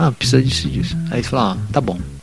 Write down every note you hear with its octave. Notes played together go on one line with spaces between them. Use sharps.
B2
E2
C2
F3
E3
E1
G1
G#2
A2
C4
C#2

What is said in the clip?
Ah, precisa disso e disso. Aí ele falou: ah, tá bom,